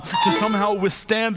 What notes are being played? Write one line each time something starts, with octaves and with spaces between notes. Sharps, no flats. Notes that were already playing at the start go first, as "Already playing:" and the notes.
A#5
A5
E4
A4